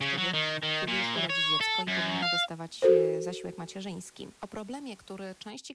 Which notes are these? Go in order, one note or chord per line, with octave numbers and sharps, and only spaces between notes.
C#3
F#3
D#3
D#3
A#2
E3
C#5
A4
F#2
F5
F#4 A4 A#4 C5